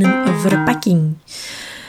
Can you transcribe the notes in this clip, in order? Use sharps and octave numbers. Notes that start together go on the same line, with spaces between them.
C4
G#3
D#3